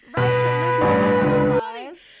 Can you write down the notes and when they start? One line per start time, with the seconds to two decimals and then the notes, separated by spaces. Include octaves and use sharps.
0.17 B2 B4
0.81 A1 G2
1.21 C#2 D3